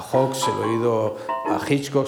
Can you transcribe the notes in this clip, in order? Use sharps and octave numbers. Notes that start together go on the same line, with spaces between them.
F4 C#5 D#5
D5 G#5 A5 B5 D6 E6
D4 G5 C6 C#6
C5
C#4 E5 A#5 C6
D#4 E4 G4 A#4 A5 A#5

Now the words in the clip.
Hawks, se lo he oído a Hitchcock,